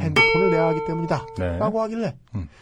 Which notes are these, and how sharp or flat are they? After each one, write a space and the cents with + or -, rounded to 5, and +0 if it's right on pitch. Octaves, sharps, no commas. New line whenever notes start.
A4 +40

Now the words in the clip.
핸드폰을 내야 하기 때문이다. 네. 라고 하길래 음.